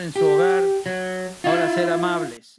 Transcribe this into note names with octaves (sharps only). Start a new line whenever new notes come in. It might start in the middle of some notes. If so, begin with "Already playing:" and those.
G4
F#3
E4 F4